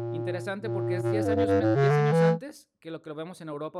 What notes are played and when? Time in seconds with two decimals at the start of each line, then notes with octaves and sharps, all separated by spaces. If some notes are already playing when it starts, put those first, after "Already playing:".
Already playing: A#2
0.60 A#2
1.03 A#2
1.14 A2
1.25 G2
1.36 G2
1.46 G2
1.61 A2
1.76 C#3
1.91 D3
2.12 E3